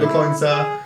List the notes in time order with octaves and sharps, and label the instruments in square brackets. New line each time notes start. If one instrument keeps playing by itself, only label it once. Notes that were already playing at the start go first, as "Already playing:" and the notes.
[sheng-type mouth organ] E4
G#4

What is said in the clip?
do końca.